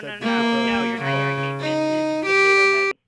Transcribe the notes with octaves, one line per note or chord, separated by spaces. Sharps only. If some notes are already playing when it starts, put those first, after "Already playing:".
A#3
C#3
D#4
G4